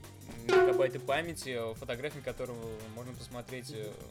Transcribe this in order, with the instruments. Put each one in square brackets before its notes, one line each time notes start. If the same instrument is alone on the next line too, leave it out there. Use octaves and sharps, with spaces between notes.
[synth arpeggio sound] F4 F#4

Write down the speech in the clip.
гигабайты памяти, фотографии которого можно посмотреть э,